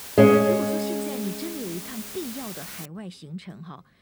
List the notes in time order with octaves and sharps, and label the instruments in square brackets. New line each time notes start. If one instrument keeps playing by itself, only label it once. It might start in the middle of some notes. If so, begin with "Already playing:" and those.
[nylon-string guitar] G#3 C#4